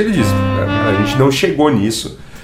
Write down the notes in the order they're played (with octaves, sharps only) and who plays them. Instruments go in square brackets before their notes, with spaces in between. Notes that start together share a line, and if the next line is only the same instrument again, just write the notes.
[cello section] G2 [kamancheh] C4
[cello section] A2 [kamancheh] D4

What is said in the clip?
Ele diz: "É, a gente não chegou nisso